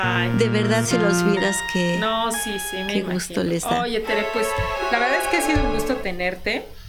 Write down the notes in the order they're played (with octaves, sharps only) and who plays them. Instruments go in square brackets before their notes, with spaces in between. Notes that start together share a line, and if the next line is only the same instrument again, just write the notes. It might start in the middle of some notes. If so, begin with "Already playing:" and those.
[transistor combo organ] A#2
F3
A#5
G#5
[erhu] A4 [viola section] C5 C#5 E5
[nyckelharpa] B5
[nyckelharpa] F#4 G4 [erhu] G#5
[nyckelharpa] D4 A4